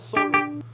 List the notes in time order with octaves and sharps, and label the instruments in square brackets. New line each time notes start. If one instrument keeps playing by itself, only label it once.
[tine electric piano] D4 [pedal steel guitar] G4
[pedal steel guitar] G4